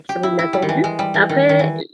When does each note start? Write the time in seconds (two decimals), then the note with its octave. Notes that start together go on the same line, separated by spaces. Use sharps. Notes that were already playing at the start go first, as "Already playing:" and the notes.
0.09 G4
0.23 E4
0.39 E4
0.53 G3
0.62 D#3
0.69 E3
0.84 G#3
0.99 G3
1.14 E3
1.29 D#3
1.49 D#3
1.59 E3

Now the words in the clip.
qui sont inattendues. Après,